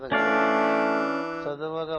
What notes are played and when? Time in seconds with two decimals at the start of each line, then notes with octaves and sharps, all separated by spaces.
0.12 E3 A3 C#4 D4 D5 F5